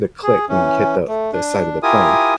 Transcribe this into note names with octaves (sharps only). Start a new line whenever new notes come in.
G#4
E3 C#4
A3
D4
E4 F4 G4 A#4 G#5 D#6